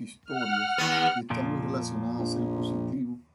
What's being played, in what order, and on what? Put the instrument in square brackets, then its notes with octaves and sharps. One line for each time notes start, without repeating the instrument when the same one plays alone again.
[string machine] F#5 F6
[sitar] D#2 B3
[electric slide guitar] F2 A#2 F3
[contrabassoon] A#1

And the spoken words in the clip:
historias que están muy relacionadas a ser positivo